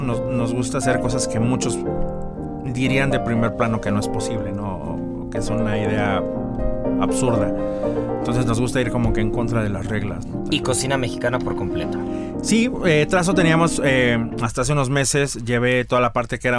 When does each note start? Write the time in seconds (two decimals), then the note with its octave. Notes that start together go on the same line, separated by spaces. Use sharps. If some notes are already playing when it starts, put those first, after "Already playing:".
Already playing: C2 A#2 A3
0.12 A4 C5
0.37 A#2 A3 C4
0.82 F5
0.86 F2 D#3 A#3 C5 D#5
1.11 A4 C5
1.36 C3 D#3 G3 G4 A#4
1.61 F4 A4
1.86 D#2 D#3 G3 A4 C5
2.37 D#2 D3 G3 A#3
2.85 G2 D#3 G3 A#3 C5 D#5
3.11 D5 F5
3.35 C3 G3 C4 C5 D#5
3.60 A#4 D5
3.85 A2 G3 C4 A4 C5
4.02 G4 A#4
4.18 A4 C5
4.35 A2 A3 D4
4.85 A#2 F3 C4
5.35 A#2 G3 D4 A#4 D5
5.47 C5 D#5
5.59 A4 C5
5.72 G4 A#4
5.84 F2 D#3 G3 A#3 A4 C5
6.10 C5 D#5
6.34 C2 A#2 G3
6.59 C5 D#5
6.84 C3 G3 C4 A#4 D5
7.08 A4 C5
7.28 D5
7.33 D#2 D3 G3 D4 C5 D#5
7.58 C5 D#5
7.83 A#2 A3 D4 A#4 D5
7.96 A4 C5
8.09 G4 A#4
8.21 D#4 G4
8.34 D#2 D3 A3 C4
8.83 G2 F3 A#3 D#4
9.08 F4
9.33 C2 A#2 A3 D4
9.83 C2 A#2 F3
10.33 G2 D#3 G3 D4 F4
10.57 F4
10.72 G4
10.82 F2 C3 D#3 F4
11.07 D#4
11.32 D2 C3 F3 C4 F4
11.45 F4
11.57 F4
11.70 D#4
11.81 A2 G3 C4 F4
12.07 D#4
12.32 F2 D#3 A#3 D4
12.82 A2 G3 A#3 D4
13.31 F2 D#3 A#3 D4 D#4
13.82 D#2 D3 A3 D4
14.31 A#2 A3 F4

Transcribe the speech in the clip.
Nos, nos gusta hacer cosas que muchos dirían de primer plano que no es posible, ¿no? O que es una idea absurda. Entonces nos gusta ir como que en contra de las reglas, ¿no? Tal Y vez. cocina mexicana por completo. Sí, eh, trazo teníamos eh, hasta hace unos meses, llevé toda la parte que era